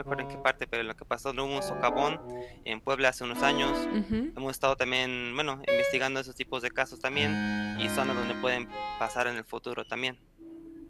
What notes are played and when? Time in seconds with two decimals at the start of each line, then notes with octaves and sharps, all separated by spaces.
0.05 C#3
1.55 D2 G3 D5 G5 G#5
1.86 B3 C4 D4 D#4 G#4 A4
2.18 B2
3.33 B3 D4 E4
5.68 C#5
7.12 G#2 F#5 G#5 G6
7.77 G#2 C#4 D#4 F4 D#5 G5
8.69 G#4 C5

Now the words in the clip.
acuerdo en qué parte, pero lo que pasó en un socavón en Puebla hace unos años. Hemos estado también, bueno, investigando esos tipos de casos también y zonas donde pueden pasar en el futuro también.